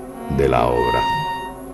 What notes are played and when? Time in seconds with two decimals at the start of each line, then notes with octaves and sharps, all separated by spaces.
0.14 A#3
0.74 A#5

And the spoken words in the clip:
de la obra.